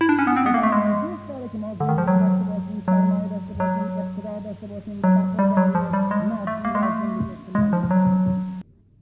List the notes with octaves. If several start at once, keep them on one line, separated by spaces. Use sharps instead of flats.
E4
D4
C#4
B3
C4
B3
A#3
A3
G#3
D3
D#3
F3
F#3
F#3
F#3
F#3
G3
F#3
F3
G3
G#3
A3
A#3
G#3
A3
G#3
F3
F#3